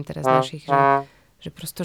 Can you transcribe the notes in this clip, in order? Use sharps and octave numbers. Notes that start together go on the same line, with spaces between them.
C3
C#3